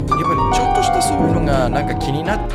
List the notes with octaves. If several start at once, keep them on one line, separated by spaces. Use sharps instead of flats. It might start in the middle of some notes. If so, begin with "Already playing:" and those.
Already playing: G1 F2 D3 F#3
D6
C#6
A#5
F#5
G5
F#5
F5
F#5
A1 G#2 E3
F#5
G5
G#5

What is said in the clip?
やっぱりちょっとしたそういうのがなんか気になっ